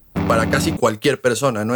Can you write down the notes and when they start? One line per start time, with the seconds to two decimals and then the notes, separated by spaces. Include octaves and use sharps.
0.16 E2 G2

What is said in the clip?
para casi cualquier persona, ¿no?